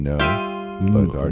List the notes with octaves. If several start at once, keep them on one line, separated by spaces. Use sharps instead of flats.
G3 F4 E5 G5 C6 D#7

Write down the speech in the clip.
know, No. but our